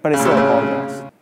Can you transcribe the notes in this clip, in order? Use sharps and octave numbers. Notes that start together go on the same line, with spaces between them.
C#3
A#2
C3
A2
C#3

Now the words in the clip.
But I still apologized,